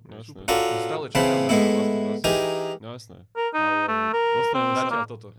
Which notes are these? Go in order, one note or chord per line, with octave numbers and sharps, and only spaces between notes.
C#4 F4 F#4 A4 A#4 D5
C#3 E3 C4 A5 B5
G#3 A3 B3 E4
E3 D#4 G4 G#4 A#4
A#4
D#4
A3
A#4
C4
A#3